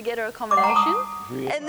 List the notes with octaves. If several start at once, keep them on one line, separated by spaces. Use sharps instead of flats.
D6
F#5
A#5
A5
D#6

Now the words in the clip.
get her accommodation. Really? And